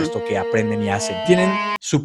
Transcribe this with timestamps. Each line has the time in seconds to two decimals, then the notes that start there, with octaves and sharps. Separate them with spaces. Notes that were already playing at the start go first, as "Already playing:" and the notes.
Already playing: A#3
0.97 A3
1.38 G#3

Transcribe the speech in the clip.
esto que aprenden y hacen. Tienen su